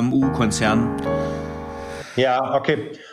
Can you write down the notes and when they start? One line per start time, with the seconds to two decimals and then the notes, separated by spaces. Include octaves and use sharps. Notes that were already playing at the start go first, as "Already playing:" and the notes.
0.22 D#2
0.65 C#3 G#3
1.06 D#2 C#5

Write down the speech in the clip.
KMU, Konzern. Ja, okay.